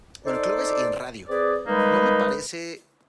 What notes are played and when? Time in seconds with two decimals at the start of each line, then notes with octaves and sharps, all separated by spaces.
0.24 D#4 A4 C5 D5
1.28 C4 G#4 B4 D5
1.67 D#3 G3 G#3 A#3 D#4 B4